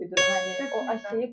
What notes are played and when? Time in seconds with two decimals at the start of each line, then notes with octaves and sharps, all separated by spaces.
0.17 C#5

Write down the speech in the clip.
bir durum. Hani Kesinlikle. o aşıyı